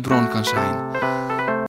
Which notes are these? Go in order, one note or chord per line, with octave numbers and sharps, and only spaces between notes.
A3 F#4
B4
C3 A4
C5
C3 B4
A4
B4
A3 C5